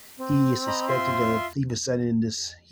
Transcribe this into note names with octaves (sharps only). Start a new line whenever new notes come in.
C4
D#5 A#5 B5
F4 E5 C6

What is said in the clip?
he is suspected of he was setting this